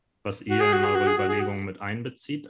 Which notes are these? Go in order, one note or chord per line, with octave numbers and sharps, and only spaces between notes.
F#4
G#4
F#4
G#4
F#4
G#4
F#4
G#4
F#4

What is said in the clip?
was ihr in eure Überlegungen mit einbezieht?